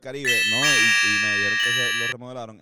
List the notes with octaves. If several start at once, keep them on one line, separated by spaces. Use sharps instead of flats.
A6 B6 E7 G7
D6 G#6 A#6 D7 E7 F7
A6 F#7